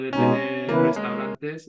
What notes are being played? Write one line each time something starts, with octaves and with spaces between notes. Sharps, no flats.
B2 G#3 C#4 D#4
C#3 E3 A#3 B3 E4 B4
G#3